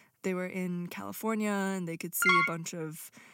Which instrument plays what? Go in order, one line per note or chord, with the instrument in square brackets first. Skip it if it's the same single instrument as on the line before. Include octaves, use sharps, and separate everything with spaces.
[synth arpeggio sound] F6
C7
C#6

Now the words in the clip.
they were in California and they could see a bunch of